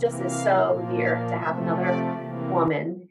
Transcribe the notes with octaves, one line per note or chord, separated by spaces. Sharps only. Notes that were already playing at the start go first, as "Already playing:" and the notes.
Already playing: C3 E3 A#3
F5
A#2 F3 A#3
F5
C3 F3 A3 E5
D5
C3 E3 A#3